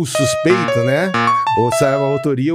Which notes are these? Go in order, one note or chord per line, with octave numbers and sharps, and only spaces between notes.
D#5
A#2
C#5
A#2
C#6
A5
E5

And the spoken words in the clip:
o suspeito, né? Ou sabe a autoria